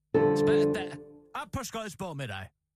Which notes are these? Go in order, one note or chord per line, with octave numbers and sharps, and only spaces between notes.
F2 D3 G3 A4